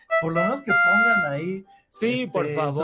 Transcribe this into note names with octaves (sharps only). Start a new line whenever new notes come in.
E5
E5
F5